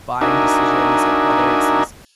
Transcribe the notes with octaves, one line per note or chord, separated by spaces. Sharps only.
D4 D#4 F#4 A#4 E5 G#5